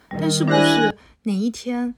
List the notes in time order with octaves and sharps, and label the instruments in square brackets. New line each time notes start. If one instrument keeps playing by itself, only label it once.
[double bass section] D#3 [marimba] G3
[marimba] D4 G4 C5 [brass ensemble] E4 D5 [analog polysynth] G#5 F#6 A#6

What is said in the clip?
但是不是哪一天，